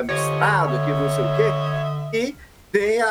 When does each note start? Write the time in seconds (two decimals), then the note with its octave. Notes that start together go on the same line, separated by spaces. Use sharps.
0.09 D3 F3 G4 C#5 D#5
0.67 D#5 E5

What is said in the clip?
amestrado, que não sei o quê, e venha